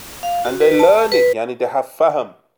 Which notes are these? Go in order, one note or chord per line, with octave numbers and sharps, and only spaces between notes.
F5
F#4
B4
A5
B4